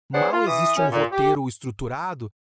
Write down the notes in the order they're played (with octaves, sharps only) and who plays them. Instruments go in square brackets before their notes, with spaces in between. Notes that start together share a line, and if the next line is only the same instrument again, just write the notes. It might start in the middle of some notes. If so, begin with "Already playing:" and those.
[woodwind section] B3 D4 G#4 C5 C#5 F#5
F4
E3 D#6
F#2 C#4
A#2
G4